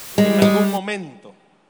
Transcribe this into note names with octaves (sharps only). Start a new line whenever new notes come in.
G3 G#3
G#3